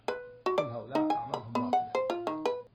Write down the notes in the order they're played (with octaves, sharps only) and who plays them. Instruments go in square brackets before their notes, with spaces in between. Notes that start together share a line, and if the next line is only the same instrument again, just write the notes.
[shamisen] B4
F#4
D5
D#4
G#5
B5
B3
F#5
C5
F4
D#3
B4